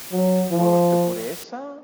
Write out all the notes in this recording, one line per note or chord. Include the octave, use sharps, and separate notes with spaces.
F#3
F3